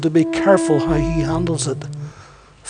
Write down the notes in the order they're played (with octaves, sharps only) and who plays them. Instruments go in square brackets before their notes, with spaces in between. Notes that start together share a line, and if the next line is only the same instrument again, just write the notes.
[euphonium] E4
[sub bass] G1
B2
D3